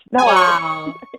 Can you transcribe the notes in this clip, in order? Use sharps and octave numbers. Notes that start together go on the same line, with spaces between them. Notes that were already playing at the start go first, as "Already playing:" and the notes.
G#5
C#5
C#6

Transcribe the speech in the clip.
No, wow.